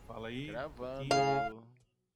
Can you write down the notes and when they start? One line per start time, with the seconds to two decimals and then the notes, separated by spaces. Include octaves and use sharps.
1.11 C#3 F5